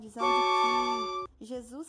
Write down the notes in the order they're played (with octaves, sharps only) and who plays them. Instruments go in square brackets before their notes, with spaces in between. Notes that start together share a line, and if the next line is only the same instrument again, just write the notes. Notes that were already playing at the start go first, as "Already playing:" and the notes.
[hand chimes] F#4 C#5 [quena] A5 [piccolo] C#6 [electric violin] D6